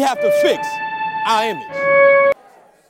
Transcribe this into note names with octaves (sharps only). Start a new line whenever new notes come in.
D5
A5
C#5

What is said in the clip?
have to fix our image.